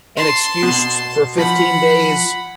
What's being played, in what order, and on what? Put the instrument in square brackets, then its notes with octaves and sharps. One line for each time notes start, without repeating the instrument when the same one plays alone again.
[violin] A5 C6
[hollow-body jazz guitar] B2
[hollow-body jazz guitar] F3 [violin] F#5 B5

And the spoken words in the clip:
an excuse for 15 days